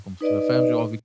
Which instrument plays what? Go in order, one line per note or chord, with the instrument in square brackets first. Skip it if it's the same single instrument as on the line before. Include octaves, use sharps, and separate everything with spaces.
[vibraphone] D#4 B4 D5 D#5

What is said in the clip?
como fotografamos. É óbvio que